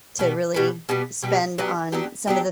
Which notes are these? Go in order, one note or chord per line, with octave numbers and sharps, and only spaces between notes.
B2 G3 B3
B2 G3 B3
B2 G3 B3
B2 G3 B3
F#3 B3 D4 G4
F#3 B3 D4 G4
F#3 B3 D4 G4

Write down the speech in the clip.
to really spend on some of the